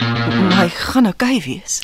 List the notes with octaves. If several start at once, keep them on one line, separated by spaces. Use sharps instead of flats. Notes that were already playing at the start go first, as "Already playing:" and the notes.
A#2
A#2
A#2
G#2
A#2